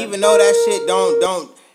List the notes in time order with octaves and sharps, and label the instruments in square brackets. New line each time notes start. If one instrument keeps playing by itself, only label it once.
[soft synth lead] A#4